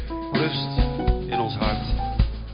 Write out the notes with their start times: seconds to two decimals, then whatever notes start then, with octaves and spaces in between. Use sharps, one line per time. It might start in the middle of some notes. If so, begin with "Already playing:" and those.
0.10 E4
0.32 C#3
0.54 C#3
0.76 B3
0.98 F#3 F#5
1.21 C#3
1.32 G5
1.43 C#3
1.65 C#2 F#5
1.87 B3
1.99 G5